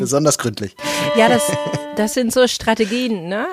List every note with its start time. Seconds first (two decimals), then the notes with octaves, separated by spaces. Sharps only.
0.79 D4 B5